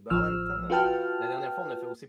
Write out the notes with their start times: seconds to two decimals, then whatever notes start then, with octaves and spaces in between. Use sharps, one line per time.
0.10 A1 F3 E6 F6
0.70 F4 F#4 B4 G5 A5 F6